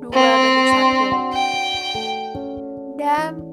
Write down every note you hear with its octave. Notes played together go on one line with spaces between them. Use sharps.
C4
G5